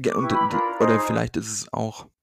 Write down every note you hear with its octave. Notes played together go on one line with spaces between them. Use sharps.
D6
E4 G4 B4 C#6
B5
D4 F4 A#4 A#5
D#4 G#4 C5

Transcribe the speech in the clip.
und, oder vielleicht ist es auch